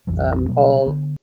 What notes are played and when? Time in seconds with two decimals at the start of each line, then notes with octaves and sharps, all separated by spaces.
0.07 A#1 F2 E3 F#3
0.48 B2 F#3 G3 A#3
0.86 D3 B3